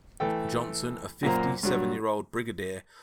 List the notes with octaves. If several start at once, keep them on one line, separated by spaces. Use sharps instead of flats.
E3 A3 A4 G5
F#2 A#2 A#3 C5 A#5
G2 F#3